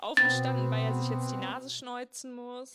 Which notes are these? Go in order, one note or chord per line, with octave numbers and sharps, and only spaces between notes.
B2 B3 C4 A6